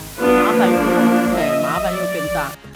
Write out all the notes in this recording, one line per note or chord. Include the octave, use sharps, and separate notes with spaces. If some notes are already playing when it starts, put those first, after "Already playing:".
B3 D4 F4 B4
F3 A#3 D4
D#5 E5
D5